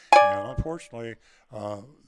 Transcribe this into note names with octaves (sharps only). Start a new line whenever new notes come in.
D5 G#5